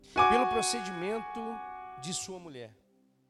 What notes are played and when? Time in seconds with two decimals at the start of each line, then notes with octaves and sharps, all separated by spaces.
0.16 F#4 G#5 D6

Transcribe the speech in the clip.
pelo procedimento de sua mulher.